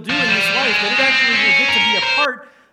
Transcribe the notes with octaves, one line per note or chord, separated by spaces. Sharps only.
F3
G3
G#3
C4
C#4
A#4
C5